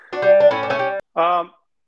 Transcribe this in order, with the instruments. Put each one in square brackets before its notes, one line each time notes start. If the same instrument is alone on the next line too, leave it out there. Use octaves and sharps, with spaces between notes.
[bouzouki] D4 F#4
G3
D4
A2 C#4 E4
D4
A3 C#4
G3